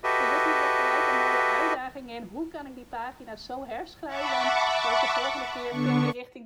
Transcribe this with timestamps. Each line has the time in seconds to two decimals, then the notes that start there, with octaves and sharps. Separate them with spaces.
0.04 F#4 G4 A4 B4 D#5 E5
4.06 E5 F#5 A5 B5 C#6 D6
5.70 D3 B3 D4 C#6